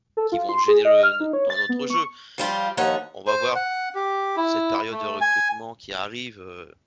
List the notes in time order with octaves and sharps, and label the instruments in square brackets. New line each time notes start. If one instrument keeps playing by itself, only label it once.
[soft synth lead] A4
F4
C6
G#4
D#5
F6
D#4
C#5
A6
B3
C#6
[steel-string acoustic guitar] F3 G3 F4 G4
D#2 F3 D#4 C#5 F#5
[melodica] C5
F#5
G4
E4
A3
G#5